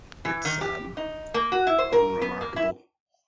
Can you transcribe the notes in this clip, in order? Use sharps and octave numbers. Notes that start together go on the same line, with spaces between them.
E3
D#3
G4
D#4
A#3
F#4
E4
C5
A#4
B3
A#3
E4